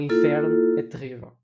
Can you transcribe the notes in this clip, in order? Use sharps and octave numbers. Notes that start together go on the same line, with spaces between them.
A#3 E4 F4 A4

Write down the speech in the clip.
inferno, é terrível.